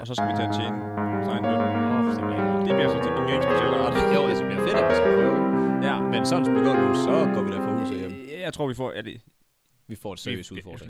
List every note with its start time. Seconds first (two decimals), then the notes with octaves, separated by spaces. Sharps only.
0.18 G#2 F5 G#5
0.33 G#2
0.50 G#2
0.65 G#2
0.82 G#2
0.97 G#2
1.13 G3
1.29 G#2
1.44 A#3 C#5 F5
1.60 G#2
1.75 A#3
1.91 A#3
2.07 G#2
2.23 G#2
2.38 G3
2.54 G3
2.70 C3 A#4 C#5
2.85 E2
3.01 E2
3.16 C3
3.32 E2 C5
3.41 C#5
3.48 E2 G#4 C5
3.64 C3
3.79 E2
3.95 G3 G4 A#4
4.12 G3
4.26 C3
4.43 G3
4.58 E2 G#4 C5
4.74 E2 C5 E5
4.89 E2 A#4 C#5
5.05 G3 G4 A#4
5.20 C4 E4 G4
5.36 G3
5.53 C3
5.68 G3
5.83 G3
6.00 C3
6.15 C4
6.31 C3
6.46 C4 A#4
6.56 G#4
6.63 C4 G4
6.74 C3 F4 G#4
6.94 C3
7.09 G3
7.25 G3
7.41 G3
7.57 C4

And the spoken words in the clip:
Og så skal vi til at tjene vores egen løn. Åh, oh, det bliver ikke rart. Det bliver så til gengæld ikke specielt rart. Jo, altså det bliver fedt, at vi skal prøve. ja. Men sådan som det går nu, så går vi der fra huset hjem. Øh, Jeg tror, vi får... Eller, Vi får et seriøst jeg udfordring.